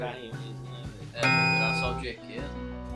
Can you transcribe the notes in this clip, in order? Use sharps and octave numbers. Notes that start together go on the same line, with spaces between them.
C3 E3 D#7